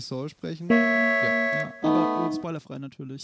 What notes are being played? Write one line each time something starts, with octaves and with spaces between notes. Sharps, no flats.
A#3 C#5 E5
A3 B3 D#4